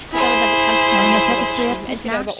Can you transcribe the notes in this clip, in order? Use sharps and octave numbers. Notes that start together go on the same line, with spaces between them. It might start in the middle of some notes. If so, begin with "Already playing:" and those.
E4 G#4 C5